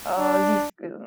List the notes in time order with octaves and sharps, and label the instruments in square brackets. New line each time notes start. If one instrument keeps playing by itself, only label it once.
[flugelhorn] D4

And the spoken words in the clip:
získ,